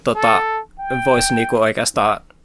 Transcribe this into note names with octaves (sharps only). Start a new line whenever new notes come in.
A4
G5